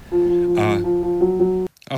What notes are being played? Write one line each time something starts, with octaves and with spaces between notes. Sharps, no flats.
F3
F3
F3
F3
F3
F3
F#3
F#3